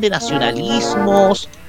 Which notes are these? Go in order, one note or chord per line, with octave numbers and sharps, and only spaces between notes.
A#3
A#2 C#3 C#4
C#3 C#4
C#4
D3 D4
D3 D4